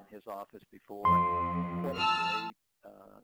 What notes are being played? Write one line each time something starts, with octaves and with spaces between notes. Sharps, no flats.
F2 C6
A5 E6 F6